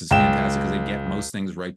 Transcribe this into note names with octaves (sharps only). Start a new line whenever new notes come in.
C#2 G5 E7